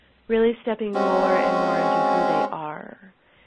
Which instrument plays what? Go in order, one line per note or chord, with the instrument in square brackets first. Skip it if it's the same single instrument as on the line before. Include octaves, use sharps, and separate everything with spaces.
[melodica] G#3 C4 C#4 F#4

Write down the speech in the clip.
really stepping more and more into who they are,